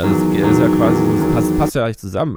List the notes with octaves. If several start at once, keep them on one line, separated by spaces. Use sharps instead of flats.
E2 D#3 F#3
E2 D#3 F#3
E2 D#3 F#3
E2 D#3 F#3